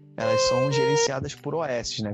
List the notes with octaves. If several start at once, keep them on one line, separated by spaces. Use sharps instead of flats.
C5
A#4